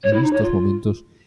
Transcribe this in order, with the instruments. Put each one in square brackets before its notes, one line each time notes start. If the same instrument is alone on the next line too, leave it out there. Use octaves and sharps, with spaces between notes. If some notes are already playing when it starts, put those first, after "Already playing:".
[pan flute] C#5
E4
D#4
C#5
F4